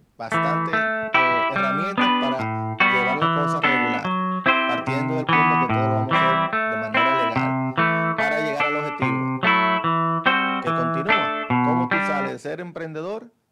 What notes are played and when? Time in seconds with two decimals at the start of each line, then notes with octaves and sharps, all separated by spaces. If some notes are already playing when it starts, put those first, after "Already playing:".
0.32 E3 A3
0.73 A3
1.14 E4 G4
1.56 G3
1.98 B3 D4 G4 B4
2.39 A2
2.80 G3 B3 F#4
3.22 E3
3.64 B3 D4 A4
4.05 F#3
4.46 C4 E4 G4 C5
4.87 C3
5.29 E3 B3
5.70 A2
6.11 E3 G3 C4 E4
6.53 A3
6.94 C4 E4
7.36 C3
7.78 E3 A3
8.18 A3
8.60 D4 A4
9.02 C3
9.43 F#3 A3 E4
9.84 E3
10.26 G3 C4 F#4 C5
10.67 E3
11.09 A3 D4 A4
11.50 B2
11.91 G3 D4